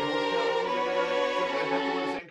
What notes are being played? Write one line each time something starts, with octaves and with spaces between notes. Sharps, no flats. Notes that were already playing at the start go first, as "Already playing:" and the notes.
Already playing: D4 G4 A#4 C5
B3 D4 F#4 B4 C#5
C#4 F#4 A4